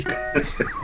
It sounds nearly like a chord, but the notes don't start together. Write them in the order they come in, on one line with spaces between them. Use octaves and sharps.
F#4 D5 D#5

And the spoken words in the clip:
riktig.